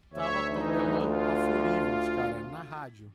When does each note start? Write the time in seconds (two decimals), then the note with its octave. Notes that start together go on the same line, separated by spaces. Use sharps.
0.13 D2 C#5 E5
0.47 E3 D#4
1.03 F4